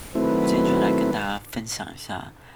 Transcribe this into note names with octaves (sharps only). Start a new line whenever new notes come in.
D#3 F#3 A3 C4 E4 B4